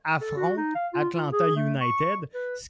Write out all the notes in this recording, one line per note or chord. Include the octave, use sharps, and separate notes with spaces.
A4
F#4
D#4
F5
F4
F4
G#4
A3
C#6
B4